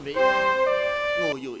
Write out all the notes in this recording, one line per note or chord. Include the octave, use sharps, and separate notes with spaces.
G3 C4 G4 C5
D5